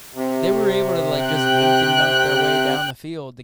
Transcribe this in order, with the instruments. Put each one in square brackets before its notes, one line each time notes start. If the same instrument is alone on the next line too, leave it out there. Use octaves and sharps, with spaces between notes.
[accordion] C3
[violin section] G5 F#6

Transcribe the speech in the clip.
they were able to like just dink and dunk their way down the field to